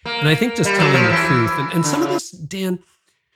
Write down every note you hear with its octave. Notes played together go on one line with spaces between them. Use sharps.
A#3
G3
F#3
F3
E3
D3
C#3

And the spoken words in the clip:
And I think just telling the truth and, and some of this, Dan,